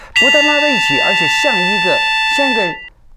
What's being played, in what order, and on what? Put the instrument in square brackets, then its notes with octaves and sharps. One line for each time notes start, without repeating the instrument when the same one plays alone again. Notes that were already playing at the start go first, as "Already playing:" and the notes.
[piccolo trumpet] A5 [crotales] B6 E7 F7